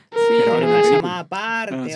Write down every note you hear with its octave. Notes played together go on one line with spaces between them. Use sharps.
A#4
G#4